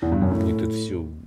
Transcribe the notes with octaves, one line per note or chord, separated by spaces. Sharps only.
E2
G2
F#2
A2